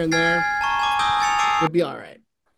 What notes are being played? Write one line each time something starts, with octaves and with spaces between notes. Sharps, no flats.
G#5 F6 G#6 A6 C7
A5 A#5 C#6
G#5 A5 D6
G#5 D#6 E6 G6 A#6 G7
G#5 A6 C#7 F7
A5 D6 E6 C7 D7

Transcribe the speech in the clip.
and there. You'll be all right.